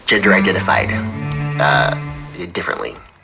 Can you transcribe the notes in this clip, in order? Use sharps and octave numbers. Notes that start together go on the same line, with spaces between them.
G3
G2
A2
D3